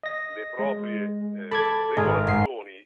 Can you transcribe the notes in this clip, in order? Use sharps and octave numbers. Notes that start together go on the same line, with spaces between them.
D#5 A#6
G#3
A4 B5 D6 G#6
G#1 G#3 G#4 A#4
G#2 C7